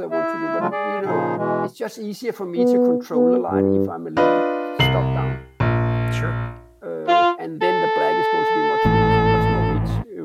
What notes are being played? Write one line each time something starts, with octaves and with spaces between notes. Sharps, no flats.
E4 E5
C#3 F#3 G#3 A3 F4
G#4 D5
A#2 C#3 F3 D#4 G#4
B2 E3 G#3
B3
B3
G2
D4 F4 B4 D#5
C2 C7 F#7
A#1
F4
A4
G#1 A2 E3